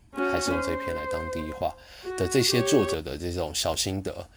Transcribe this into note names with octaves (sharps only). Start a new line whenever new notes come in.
C#4 F#4
C5
F#4
G4 C#5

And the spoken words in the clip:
还是用这一篇来当第一话的这些作者的这种小心得。